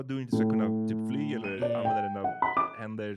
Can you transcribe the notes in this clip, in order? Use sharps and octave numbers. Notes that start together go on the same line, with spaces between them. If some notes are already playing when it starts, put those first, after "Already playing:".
A2
D#7
D5
G5
F#5
B5
D6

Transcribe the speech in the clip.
att du inte ska kunna typ fly eller Mm. använda dina händer